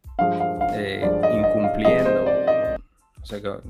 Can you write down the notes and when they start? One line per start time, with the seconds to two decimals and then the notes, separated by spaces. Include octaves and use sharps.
0.19 G2 F3 G#3 F5
0.40 F5
0.61 F5
1.02 G2 F3 G#3 D5
1.23 D#5
1.44 D#5
1.64 F5
1.85 C3 F3 G#3 D#5
2.05 C5
2.26 D5
2.47 D#5